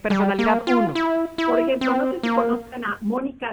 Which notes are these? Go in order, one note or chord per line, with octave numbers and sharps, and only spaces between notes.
G3
A#3
F4
E4
E4
C4
A#3